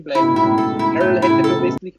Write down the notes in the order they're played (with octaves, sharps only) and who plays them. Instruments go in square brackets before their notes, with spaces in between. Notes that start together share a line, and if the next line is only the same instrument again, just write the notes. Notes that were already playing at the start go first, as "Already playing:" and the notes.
[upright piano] C#3 [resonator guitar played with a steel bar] E4
[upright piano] B2
A2
[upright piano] G#2 B2 [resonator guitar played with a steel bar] E4
[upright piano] F#2 A2
[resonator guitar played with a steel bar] A4
[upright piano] G#2
[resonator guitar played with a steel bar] E4
[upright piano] F#2 A2 [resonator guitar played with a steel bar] A3
[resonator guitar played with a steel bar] E4
[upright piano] A2 C#3
[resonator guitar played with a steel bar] A4
[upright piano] C#3
B2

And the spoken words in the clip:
bleiben können. Harrell hätte für wesentlich